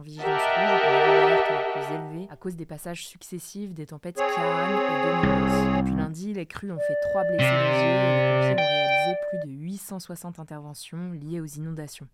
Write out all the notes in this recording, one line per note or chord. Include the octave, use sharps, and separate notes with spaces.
G4 A#4 D#5 E5 F#5 A5
C4 G#4 C#5
C2
D5
C3
G5